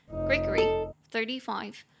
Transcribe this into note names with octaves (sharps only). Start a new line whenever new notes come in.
F1 D#4
A4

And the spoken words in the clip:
Grigory, thirty-five,